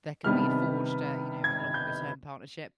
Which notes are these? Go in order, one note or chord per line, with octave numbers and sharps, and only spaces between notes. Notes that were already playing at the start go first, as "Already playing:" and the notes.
C3 D#3 G3 B3 D4 F6
G#6
G6